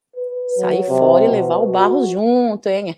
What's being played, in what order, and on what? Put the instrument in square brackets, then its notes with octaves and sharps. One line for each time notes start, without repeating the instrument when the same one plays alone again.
[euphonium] B4
F#3
C3
B2
F#4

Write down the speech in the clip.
sair fora e levar o Barros junto, hein?